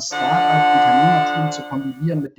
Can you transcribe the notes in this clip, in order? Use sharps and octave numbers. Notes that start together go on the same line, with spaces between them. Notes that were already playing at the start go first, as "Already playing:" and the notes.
D3 F3 D4 F#5